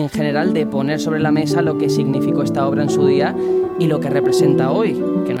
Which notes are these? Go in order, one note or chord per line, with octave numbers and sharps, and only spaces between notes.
A3
D4
A3
A3
A3
D4
A3
D3
D4
G4
D3
G4
A3
D4
E3
A2
E3
A2
F#4
F#3
B3
F#4
F#4
F#4
E3
B3
F#4
F#4
E3
B3
B3
F#3
D4
F#3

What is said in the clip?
en general de poner sobre la mesa lo que significó esta obra en su día y lo que representa hoy, que no